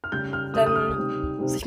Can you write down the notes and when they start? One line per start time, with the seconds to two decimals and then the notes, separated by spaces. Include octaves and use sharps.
0.04 F6
0.12 C#3 G3 G6
0.33 F6
0.54 C#3 G3 D#6
0.66 D#6
0.76 F6
0.96 C3 D#3 G3
1.39 C3 D#3 G3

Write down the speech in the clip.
Denn sich